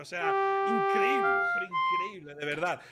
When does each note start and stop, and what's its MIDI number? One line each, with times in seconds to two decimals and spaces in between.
0.23 1.46 67
1.24 1.61 77
1.73 2.06 84